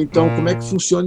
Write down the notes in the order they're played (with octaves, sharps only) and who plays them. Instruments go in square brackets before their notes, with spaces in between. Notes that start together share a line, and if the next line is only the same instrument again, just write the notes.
[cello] A#2